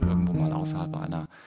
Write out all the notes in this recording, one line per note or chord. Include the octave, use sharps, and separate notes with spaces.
F2
D#3